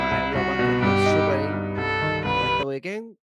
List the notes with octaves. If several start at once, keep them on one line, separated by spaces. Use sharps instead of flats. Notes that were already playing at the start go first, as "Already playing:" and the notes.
Already playing: C2 E4
C2
C2 F#4
B2
G2 G4
D#4
D#4
G2
C2 A4
D#3
C2 B4